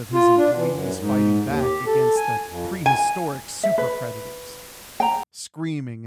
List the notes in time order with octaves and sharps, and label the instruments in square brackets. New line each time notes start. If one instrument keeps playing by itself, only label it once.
[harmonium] F4
D4
E3
F#2
G#2
D#2
G4
A4
G#5
F2
[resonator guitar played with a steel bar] G#5
[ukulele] E5
B4
G5 A#5